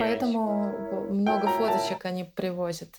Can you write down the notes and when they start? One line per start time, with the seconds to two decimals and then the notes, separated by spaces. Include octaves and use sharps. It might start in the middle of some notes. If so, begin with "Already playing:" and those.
Already playing: E4 A#4 C#5 E5
0.45 E4 A#4 C#5 E5
1.26 E4 A#4 C#5 E5 G5
1.47 A#5
1.68 A5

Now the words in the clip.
Поэтому много фоточек они привозят.